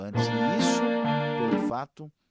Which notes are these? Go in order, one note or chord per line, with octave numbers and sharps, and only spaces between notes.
A#2 A#3 D4
F3 A#3 C4 D4
D3 A#3 D4
G3 D4 G#4